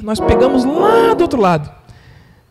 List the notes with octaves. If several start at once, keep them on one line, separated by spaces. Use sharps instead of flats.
G#2 D#3 F#3 A#3 E4 F#4
C#3 E3 G3 A#3 C#4 F4 G4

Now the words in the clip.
Nós pegamos lá do outro lado.